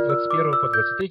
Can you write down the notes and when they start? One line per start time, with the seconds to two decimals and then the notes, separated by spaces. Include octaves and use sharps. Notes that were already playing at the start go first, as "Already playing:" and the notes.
Already playing: F4 A#4 D5 F6
0.10 E6
0.31 D6
0.53 E6
0.74 G6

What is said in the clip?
21 по 23,